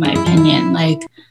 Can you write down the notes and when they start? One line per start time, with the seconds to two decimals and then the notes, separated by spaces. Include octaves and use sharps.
0.05 C#3
0.15 E4
0.26 F3
0.37 E4